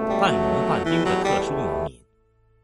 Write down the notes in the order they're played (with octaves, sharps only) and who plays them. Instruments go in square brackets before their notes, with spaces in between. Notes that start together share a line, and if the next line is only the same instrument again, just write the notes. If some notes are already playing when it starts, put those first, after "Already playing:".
Already playing: [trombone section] C#2 B2 A3
[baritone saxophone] G3
F#3
[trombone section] E2 B2 A3 E4 G4 [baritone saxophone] E3
[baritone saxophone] F#3
G3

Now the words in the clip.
半农半兵的特殊农民。